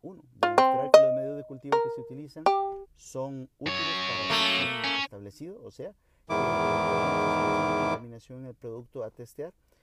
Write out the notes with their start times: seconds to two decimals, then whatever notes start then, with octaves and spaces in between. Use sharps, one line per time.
0.43 F4
0.58 C4
0.94 D#5
1.72 A#4
2.46 G4
3.66 F#2 C#5
4.30 A3 A#3
4.84 C#4
6.30 E2 G#2 D#3 E4 D6